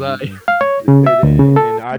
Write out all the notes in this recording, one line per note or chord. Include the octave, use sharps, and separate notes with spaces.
F5
C#5
C#3
E5
D2
C#3
A4